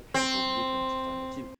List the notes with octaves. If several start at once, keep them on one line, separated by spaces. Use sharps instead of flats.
C4